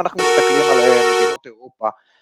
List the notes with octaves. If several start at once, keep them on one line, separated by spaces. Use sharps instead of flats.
F#4 A4 A#4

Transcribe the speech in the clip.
אנחנו מסתכלים על אה, מדינות אירופה,